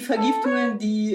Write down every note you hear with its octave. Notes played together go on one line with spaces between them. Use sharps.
A4
C#5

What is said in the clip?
Vergiftungen, die